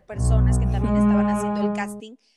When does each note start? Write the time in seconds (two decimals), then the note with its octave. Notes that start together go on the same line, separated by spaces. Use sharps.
0.13 B1
0.82 G#3